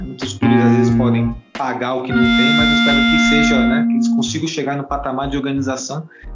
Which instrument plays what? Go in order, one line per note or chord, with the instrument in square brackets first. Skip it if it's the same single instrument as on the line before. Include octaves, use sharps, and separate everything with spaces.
[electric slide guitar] A#2
[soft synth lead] A#3 [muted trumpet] F5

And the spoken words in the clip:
Muitos clubes às vezes podem pagar o que não tem, mas eu espero que seja, né, que eles consigam chegar no patamar de organização